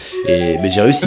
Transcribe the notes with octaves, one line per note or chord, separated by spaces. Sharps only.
F#4
C#5
G5
E5
F#5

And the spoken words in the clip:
Et ben, j'ai réussi.